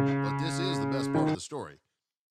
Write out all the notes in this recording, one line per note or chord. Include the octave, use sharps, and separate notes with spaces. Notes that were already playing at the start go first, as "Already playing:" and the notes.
Already playing: C#3
D#3